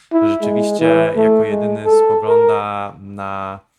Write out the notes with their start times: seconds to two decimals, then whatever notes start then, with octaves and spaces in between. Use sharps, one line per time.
0.12 E4
0.42 G#3
0.79 E3
1.16 A3
1.51 G#3
1.85 A4
2.28 A#4